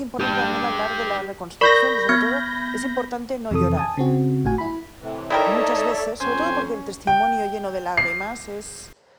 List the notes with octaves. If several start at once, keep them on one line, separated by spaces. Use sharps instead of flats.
G4 B4
A#4 D5 B5 C#6 G6 A#6
B3 F6 G#6
F2 C3 E3 A4 D#6
G#5 A5 D#6
C#3 C4 F#4
G#1 A2 F#4 G#5
E4 B5
A2 C3 E3
D#4 E4 G4 A4 A#4 C#5 D5 E5
F2 C#4 C5 G#5
G5
C7